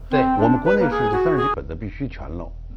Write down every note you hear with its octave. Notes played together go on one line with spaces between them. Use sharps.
C4
D4
B4
A#3
G#4
F#4
G#4